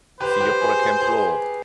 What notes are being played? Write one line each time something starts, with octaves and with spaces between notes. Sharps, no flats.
G4 B4 C5
G4 B4
G#4
G#4
G#4